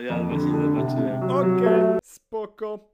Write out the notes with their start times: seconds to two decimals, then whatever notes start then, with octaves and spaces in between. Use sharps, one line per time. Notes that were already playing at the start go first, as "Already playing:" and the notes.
0.10 F2
0.31 D3
0.54 D3
0.76 C3
0.98 C3
1.21 F#3
1.43 F#3
1.66 A3